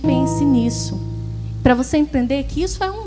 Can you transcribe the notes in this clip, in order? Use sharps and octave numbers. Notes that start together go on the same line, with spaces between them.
A2 E3 D#4
G1